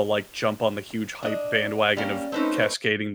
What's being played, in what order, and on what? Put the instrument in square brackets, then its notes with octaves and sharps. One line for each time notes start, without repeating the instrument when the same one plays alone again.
[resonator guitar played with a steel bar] D4 D#5
[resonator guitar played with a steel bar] G3 A#3 [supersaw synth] C#4
[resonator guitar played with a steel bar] A3 C4 C#4 [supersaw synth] D#4 B4 C5